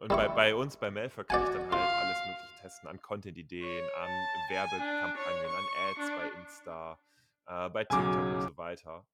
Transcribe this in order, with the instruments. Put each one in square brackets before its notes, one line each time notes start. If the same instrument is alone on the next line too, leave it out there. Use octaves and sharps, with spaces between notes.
[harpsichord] G3 E4 C#6
[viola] F#4 [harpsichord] D5 F#5 G#5
[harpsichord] F4 [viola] F5
[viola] C#5
A5
G#5
D4
C#5
C#6
D4
[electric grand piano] B1 C#3 F#3 [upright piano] G#5 D6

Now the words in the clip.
Und bei, bei uns, bei Melfer, kann ich dann halt alles Mögliche testen an Content-Ideen, an Werbekampagnen, an Ads bei Insta, äh, bei TikTok und so weiter.